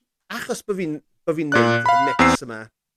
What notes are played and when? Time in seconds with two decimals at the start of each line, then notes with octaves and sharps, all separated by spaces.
1.52 A#2 D5 F#6
1.86 F5 B5
2.19 E2 C4 E6 C7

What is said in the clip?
achos bod fi'n fi neud y mix yma,